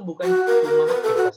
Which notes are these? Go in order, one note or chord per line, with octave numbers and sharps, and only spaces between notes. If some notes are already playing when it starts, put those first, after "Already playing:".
F#4
A#4
A#4
B4
A4
F#4